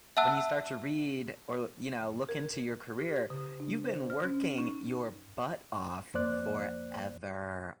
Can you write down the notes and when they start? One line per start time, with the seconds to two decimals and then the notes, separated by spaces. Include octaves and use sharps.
0.17 E5 F#5 A5 E6 F#6
2.29 A#4
2.98 G4
3.30 C#3
3.60 D4
3.84 C5
4.10 F6
4.24 C#4
4.58 D#4
6.14 F2 A#3 C5 D5 F#6